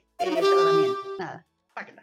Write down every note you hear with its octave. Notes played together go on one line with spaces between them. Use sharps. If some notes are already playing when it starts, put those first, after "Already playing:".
F5
F#4
D#4
E5
G4